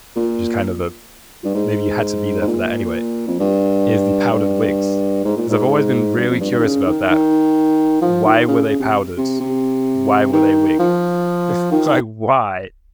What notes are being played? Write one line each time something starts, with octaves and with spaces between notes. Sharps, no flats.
A#2
G2
G#2
G#2
A#2
F2
G2
G2
G#2
A#2
G#2
G2
F2
G2
G2
D#3
C#3
D#3
D#3
F3
D#3
C#3
C#3
C3
C3
C3
D#3
F3
D#3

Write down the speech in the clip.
which is kind of a maybe you had to be there for that anyway, is the powdered wigs. Because I've always been really curious about that. Why were they powdered? Why were they wig? like why